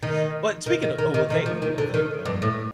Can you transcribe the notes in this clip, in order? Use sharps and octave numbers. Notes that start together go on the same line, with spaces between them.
D#3
D#3
D#3
D#3
D#3
D#3
F3
D#3
D3
D#3
G2
A2